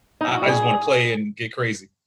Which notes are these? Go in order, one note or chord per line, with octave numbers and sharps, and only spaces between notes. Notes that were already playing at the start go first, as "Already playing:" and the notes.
D#4
F#3
F#4
G3
G#4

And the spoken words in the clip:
I, I just want to play and get crazy.